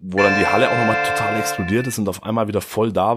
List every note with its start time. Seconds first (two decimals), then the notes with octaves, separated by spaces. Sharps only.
0.18 D3 C5 F5 A6 D7 E7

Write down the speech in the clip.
wo dann die Halle auch nochmal total explodiert ist und auf einmal wieder voll da